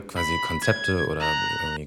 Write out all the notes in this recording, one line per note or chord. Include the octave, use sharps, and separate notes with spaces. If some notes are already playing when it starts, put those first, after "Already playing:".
B5
G#6
A#5 F#6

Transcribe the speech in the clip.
quasi Konzepte oder irgendwie